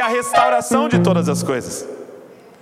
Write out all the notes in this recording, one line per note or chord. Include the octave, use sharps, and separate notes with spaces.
C#6
D#5 F5 G#5
A#3
A#2 F3